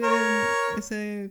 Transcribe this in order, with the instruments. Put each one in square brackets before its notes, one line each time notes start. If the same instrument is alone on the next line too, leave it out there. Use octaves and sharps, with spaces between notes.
[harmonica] A#4 C#5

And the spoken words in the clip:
eh, ese